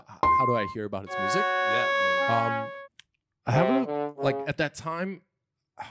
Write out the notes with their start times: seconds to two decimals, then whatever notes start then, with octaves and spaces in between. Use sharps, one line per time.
0.23 C6
1.10 F#4 C#5
2.19 C#4
3.51 C3
3.85 D3
4.16 C#3